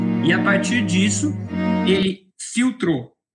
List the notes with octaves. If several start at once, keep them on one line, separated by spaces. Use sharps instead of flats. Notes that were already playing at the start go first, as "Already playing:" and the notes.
Already playing: A#2 F#3 A#3 D#4
G#2 F#3
F#2 F#3 A#3 D#4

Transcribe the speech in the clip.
E a partir disso, ele filtrou